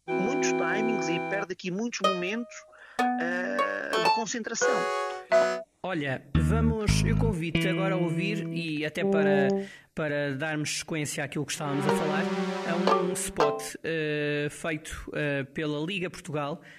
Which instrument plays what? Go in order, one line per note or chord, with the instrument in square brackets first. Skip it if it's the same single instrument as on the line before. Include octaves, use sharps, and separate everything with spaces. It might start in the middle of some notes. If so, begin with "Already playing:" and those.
[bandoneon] E3 G5 [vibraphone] C4 F#4
[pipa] D#5
B3
C#5
A3
A5
[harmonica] F#4 G#4 C#5 [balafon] B4
[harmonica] F#3 B3 [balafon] E5
[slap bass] D#2
G#1
E3
[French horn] G3
[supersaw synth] F#3 G3
[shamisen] A#4
G4 A4 C#5
C4 A4 E5